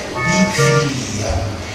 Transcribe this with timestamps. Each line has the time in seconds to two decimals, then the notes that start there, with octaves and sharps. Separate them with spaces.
0.15 D#5 A5 C#6
0.58 C#3 A#4 D5